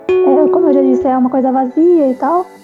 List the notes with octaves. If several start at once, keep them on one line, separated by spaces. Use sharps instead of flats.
F#4